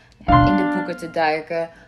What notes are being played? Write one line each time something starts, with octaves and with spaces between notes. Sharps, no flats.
D#2 B2 D4 F5 C6
B3